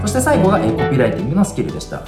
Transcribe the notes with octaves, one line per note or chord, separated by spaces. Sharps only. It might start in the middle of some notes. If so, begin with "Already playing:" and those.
Already playing: F#2 C#3
E3 E4 G#4
E4 G#4
E3 F#4 A4
G#4 B4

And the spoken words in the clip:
そして最後が、えー、コピーライティングのスキルでした。